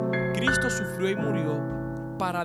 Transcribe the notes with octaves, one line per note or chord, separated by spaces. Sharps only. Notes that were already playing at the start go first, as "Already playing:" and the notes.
Already playing: C3 F#3 A3 C4
G#6 C7
F#6 A6
C3 E3 A3 C#4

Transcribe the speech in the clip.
Cristo sufrió y murió para